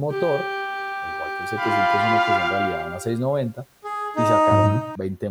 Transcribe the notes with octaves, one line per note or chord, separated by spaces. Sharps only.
G4
F4 F5 B5
G#4
D#4